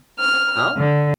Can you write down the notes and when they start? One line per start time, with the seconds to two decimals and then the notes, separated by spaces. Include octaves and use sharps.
0.19 F6
0.77 D3